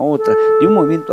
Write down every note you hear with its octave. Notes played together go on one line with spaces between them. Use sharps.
A4